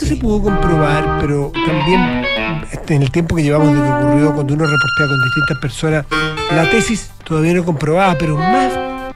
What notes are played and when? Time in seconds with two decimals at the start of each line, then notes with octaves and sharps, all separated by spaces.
0.04 C2
0.47 D#3 G4
1.56 E4
1.68 F3
1.80 A#5
1.93 B3
2.05 B2
2.24 C#5
2.36 A2
3.58 D4
4.63 F6
6.11 D#3
6.37 A4
6.49 F3
6.63 G4
8.05 C5
8.35 F#4
8.70 C4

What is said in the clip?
sí. se pudo comprobar, pero también este, en el tiempo que llevamos de que ocurrió, cuando uno reportea con distintas personas, la tesis todavía no comprobada, pero más,